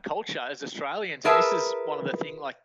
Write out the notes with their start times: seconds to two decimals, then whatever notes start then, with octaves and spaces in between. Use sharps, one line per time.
1.24 F4 G#4 A#4 B4 E5 A5